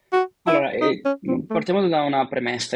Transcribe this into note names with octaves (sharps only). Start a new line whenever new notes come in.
F#4
E4
D#4
C#4
C4
A3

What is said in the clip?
allora, eh, partiamo da una premessa.